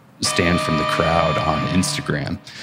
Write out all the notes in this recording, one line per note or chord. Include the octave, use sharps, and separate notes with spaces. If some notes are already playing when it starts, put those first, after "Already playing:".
D2 B3 D#5 D6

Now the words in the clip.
stand from the crowd on Instagram.